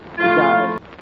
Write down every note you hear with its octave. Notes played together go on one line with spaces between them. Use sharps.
A2 F3 F4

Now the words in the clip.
Besides,